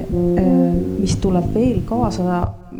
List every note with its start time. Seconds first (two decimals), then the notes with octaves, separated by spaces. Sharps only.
0.12 F3
0.43 C4
0.74 F#2
1.25 G#1
1.93 A2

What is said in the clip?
äh, mis tuleb veel kaasa